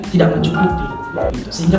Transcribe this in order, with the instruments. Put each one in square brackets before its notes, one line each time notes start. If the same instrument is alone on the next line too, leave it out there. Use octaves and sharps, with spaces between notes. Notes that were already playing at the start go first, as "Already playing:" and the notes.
[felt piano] A4
D2
G#5 D6 F6
A#5
B4 C#5 D5 E5 F#5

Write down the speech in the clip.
tidak mencukupi? Sehingga